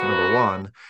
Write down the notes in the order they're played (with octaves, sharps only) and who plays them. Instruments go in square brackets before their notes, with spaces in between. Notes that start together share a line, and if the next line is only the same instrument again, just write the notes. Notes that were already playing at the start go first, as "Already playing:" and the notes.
Already playing: [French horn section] A#2 F3 G#3 B3 F#4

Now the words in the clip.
Number one.